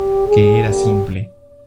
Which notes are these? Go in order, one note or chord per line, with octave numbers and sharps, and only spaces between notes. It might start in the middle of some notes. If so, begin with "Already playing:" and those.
Already playing: G4
G#4
G2 D3 G3 A#3 G4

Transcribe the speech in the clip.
que era simple.